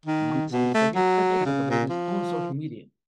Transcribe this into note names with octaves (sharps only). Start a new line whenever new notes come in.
D#3
B2
A3
F#3
C#3
A#2
F3